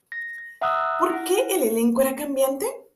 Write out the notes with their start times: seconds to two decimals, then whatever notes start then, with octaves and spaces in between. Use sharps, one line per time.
0.12 A#6
0.61 E5 F#5 A#5 D#6 E6 F#6
1.10 E4 F#5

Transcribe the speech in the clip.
¿Por qué el elenco era cambiante?